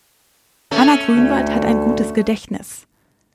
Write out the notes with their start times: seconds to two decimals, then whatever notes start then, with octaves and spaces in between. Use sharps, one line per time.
0.71 A3 C#4 A4
1.15 D2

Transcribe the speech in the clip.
Hanna Grünwald hat ein gutes Gedächtnis.